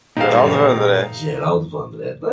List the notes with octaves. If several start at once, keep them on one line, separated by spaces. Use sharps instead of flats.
A#2 D#4 G4 A4 F5